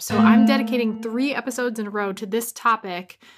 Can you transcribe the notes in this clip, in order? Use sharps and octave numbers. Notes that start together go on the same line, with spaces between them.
A3 A#3